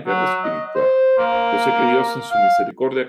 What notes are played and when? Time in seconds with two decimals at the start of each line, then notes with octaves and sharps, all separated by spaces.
0.07 F#3
0.43 D#5
0.76 C5
1.18 A#3
2.31 F5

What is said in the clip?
guerra espiritual. Yo sé que Dios en su misericordia,